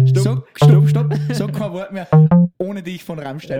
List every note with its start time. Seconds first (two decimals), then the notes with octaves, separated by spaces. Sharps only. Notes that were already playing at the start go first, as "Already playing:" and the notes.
Already playing: C3
0.62 D3
2.13 D#3
2.31 F3